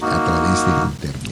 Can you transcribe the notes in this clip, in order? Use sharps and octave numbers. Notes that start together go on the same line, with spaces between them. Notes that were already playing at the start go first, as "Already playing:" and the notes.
A#3 D#4 F#4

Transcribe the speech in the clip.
a través del Internet.